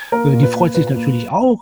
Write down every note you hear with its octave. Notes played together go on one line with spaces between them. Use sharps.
A#3 A#4
A#2
B4
A#3
A#2 B4
A#3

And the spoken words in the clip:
Äh, die freut sich natürlich auch.